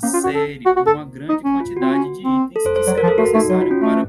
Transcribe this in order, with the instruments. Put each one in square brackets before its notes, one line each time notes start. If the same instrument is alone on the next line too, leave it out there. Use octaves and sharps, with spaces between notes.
[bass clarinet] A#3 [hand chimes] C#4
[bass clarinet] F4
F#4
A4
F#4
F#4
A4
D#4
C#4
[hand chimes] F4
[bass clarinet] C4 [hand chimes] F#4
[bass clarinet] C#4
C4
[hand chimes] A4
C5
C5
[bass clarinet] F#3 [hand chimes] C5
[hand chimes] A#4
[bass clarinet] F3
[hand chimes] A4
[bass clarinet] A3 [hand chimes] F#4
[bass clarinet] A3 [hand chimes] D#4
[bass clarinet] F#3 [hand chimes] F#4
[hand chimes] F4
C#4
[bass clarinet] A3 [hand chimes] C#4